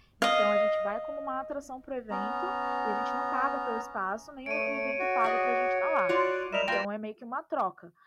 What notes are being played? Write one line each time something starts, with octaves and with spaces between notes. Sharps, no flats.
D#5 F5
B3 C#4 A#5
A3 C#5 D7 D#7
F#4
G#4 D5 D#5
F4 F#4 D5 F#6
G3 A#4 D#5 E5 E7 F7
A#3 F4 B4 G5 A#6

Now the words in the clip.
Então, a gente vai como uma atração para o evento e a gente não paga pelo espaço, nem o evento paga para a gente estar tá lá. Então é meio que uma troca.